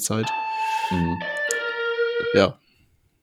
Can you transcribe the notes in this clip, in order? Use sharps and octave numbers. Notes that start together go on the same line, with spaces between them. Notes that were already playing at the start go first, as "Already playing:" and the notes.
A5
D5
A#4